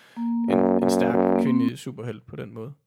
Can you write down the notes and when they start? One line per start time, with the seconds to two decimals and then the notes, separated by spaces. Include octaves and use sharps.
0.17 A#3
0.49 F#2
0.81 F#2
1.14 F#2
1.36 A#3
1.47 C4